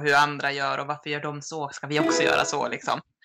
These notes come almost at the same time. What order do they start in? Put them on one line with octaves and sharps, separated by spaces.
E4 F4 G#4 B4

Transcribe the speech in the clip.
hur andra gör och varför gör de så? Ska vi också göra så? Liksom.